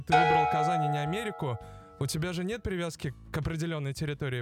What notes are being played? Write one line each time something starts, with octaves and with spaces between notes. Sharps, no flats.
A#4 E5 F#5 G#5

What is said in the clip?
ты выбрал Казань, а не Америку. У тебя же нет привязки к определенной территории.